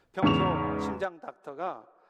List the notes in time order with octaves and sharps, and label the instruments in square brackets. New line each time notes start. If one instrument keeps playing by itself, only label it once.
[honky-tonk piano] E2 G#2 C#3 C#6 E7 F7